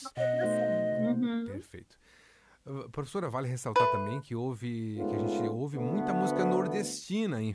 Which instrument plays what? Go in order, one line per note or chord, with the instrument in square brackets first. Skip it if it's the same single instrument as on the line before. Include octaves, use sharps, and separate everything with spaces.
[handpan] B2 F#5 [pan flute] D#5
[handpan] A3 D#4 C5
C3 C5
[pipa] A3 B4
[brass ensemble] G#2 C#3 A3 B3 F4
D2 A3 B3